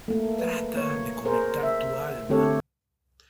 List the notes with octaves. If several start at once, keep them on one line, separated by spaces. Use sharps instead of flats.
A3 A#3
B4
A#3 C#5
G#4 A#4 C5
E5
D3 A3 C4 G4 A4 C#5